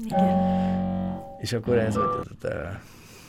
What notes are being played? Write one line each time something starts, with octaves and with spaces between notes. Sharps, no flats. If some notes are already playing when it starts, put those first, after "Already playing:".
F#1 F#3 C#5 D#5 G5
F2 G#2
D#1 B4 D6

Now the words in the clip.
Igen. És akkor ez hogy adott el?